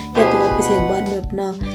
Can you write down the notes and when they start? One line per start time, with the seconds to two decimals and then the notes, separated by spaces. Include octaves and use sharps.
0.15 B2 C4 E4 G4 G#4 B4 C5
0.61 F#5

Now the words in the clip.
या तो आप किसी अखबार में अपना